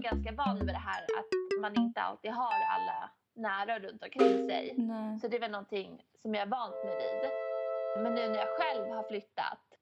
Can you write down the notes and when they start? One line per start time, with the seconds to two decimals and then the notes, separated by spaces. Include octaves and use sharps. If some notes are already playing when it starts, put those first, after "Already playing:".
0.12 C#2
0.46 G3
0.61 E2
0.93 G#6
1.09 A4
1.32 F#4
1.51 G4
1.76 A#3
2.51 A5
4.19 C4 G4 G#4 A#4 F5
6.68 A4 C5 E5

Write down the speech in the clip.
ganska van vid det här att man inte alltid har alla nära runt omkring sig. Nej. Så det är väl någonting som jag är vant mig vid. Men nu när jag själv har flyttat,